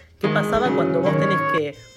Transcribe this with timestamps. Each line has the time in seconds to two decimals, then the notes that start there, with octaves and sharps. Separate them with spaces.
0.24 D#3 G#3
0.65 C#3 F#3
1.06 D#3 C#5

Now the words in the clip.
qué pasaba cuando vos tenés que